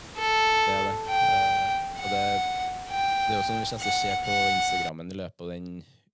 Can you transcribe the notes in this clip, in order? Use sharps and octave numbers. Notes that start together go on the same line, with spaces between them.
A4
G5
F#5
G5
F#5
F#5